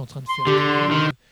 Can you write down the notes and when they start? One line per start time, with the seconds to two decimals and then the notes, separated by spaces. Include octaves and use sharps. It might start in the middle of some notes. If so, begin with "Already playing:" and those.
0.29 C6
0.47 D3 G4
0.59 C6
0.91 D#3